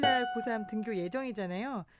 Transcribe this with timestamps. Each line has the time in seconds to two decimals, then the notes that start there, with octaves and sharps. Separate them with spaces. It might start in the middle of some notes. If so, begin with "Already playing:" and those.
0.03 F#5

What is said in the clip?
날 고3 등교 예정이잖아요.